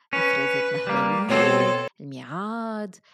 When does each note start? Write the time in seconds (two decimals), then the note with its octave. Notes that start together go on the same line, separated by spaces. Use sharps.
0.13 C#4 B4
0.87 G3 A#3
1.29 B2 C4 A4 C#5